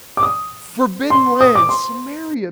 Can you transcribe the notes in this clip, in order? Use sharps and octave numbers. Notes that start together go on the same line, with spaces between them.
D6
D#6
C6
D#6
D6
C6